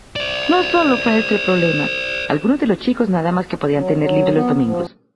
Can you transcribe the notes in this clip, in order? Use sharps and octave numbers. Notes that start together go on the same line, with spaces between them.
C5 D5
F#3
F#3
B3
F3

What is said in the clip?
No solo fue este el problema. Algunos de los chicos nada más que podían tener libre los domingos.